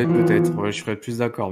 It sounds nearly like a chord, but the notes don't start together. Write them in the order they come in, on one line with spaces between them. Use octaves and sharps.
E3 F3 B3